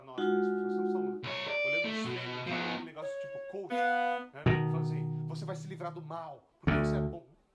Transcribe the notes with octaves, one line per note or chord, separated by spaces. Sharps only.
G#3 D#4 F4 F#4 F#5
C2 C#5
D5
A3
B2
F3 B3
C#5
B3 F5
B2 D#3
D2 D3